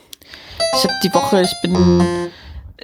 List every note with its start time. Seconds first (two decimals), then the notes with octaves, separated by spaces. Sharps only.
0.60 E5
0.73 C4
0.89 G5
1.14 C#4
1.44 F5
1.75 F2
2.00 F3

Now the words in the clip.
ich habe die Woche, ich bin